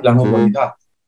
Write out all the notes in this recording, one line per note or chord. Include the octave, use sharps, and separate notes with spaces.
G#2
A#2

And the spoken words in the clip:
y la no dualidad,